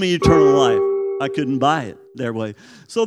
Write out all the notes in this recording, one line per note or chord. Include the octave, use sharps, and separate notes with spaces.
G4 A#4 G5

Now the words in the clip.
me eternal life. I couldn't buy it their way. So